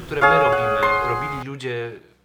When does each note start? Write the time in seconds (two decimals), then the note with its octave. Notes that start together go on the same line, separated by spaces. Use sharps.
0.21 G#4 C#5 F5
0.52 F#5
0.83 C6